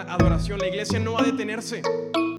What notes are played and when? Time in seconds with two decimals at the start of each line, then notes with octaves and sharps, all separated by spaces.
0.19 G1 D2 A2 E3 C#5 D#6
0.60 C#5
0.90 G2
1.19 C4 C#4 E6
1.84 A4 A#4 C#5
2.14 E4 C#6 D#7